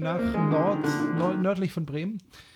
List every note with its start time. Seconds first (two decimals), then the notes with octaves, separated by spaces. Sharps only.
0.02 C4
0.19 A#3
0.34 G#3
0.51 D3
0.67 D#3
0.84 D3
1.00 D3
1.17 D#3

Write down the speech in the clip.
Nach Nord, nord, nördlich von Bremen.